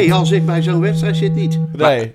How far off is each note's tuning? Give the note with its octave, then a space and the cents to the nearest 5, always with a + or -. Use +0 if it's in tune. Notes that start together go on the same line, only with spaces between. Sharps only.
E3 -40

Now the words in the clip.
Nee, als ik bij zo'n wedstrijd zit, niet. Nee.